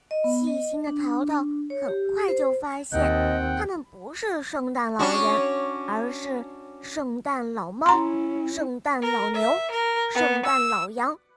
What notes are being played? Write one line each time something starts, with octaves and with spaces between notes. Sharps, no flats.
D#5
B3
D#5
D4
C#5
G4
C5
D#2 C4 D#5 F#5 G5
C#4 D4 F#4
C#4 E4 A#5 C6
A#4
E5
A#4
B3
E6